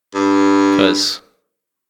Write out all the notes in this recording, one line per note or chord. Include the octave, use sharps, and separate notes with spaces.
G2